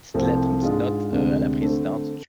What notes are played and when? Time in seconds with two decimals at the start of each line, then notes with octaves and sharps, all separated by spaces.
0.14 C2 C3 F3 A3 C4
0.62 G#2 G#3 D4 F4
1.11 D2 C3 G#3 D4
1.60 D3 A3 C4